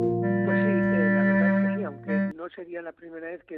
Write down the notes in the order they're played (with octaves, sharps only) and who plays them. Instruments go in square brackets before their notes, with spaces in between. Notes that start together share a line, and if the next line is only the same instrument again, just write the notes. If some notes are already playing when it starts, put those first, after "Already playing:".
Already playing: [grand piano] A#2 F3 A#3 F4
[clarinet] G3
G3
G3